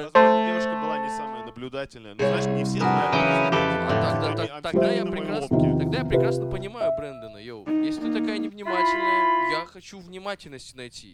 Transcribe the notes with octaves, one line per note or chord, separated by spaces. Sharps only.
A3 C5
C2 G#4 C#5
F2 D4 F#4 G#4 A#4 B4
C#3 E3 F#3 C#4 G5
F2 G4 A4 B4
A2 D3 F4 G4
F3 G3 C5 E5
E2 C3 D#3 F3 C4
C3 F4 G4 B4
E5
D#4
A#3 D#4
E4 F4 B5